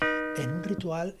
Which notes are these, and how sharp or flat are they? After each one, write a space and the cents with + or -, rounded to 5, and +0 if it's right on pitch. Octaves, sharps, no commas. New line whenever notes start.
D#4 -15 B4 -45